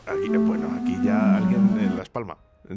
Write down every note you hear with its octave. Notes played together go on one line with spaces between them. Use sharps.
G4
A3
A3
B3
B3
B3
A3
G3
F#3
G3
A3
A3
B3